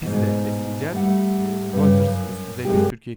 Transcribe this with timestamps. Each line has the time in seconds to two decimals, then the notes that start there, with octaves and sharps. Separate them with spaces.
0.03 G#2 B2
0.92 G3 A3 F#5
1.73 G2 C#3
2.06 F#2
2.65 F#2 C3 G#3 G4